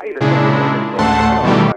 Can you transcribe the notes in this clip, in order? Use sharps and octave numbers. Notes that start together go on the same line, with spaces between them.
A#2 C#3 G#3 D4 E4
A1 D2 A3 F#5 A5 C6
B2 D#3 E3 G3 A3 G4